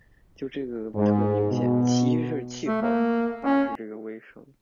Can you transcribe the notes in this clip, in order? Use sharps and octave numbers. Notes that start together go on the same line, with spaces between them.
G#2
B2
A3
A#3
C#4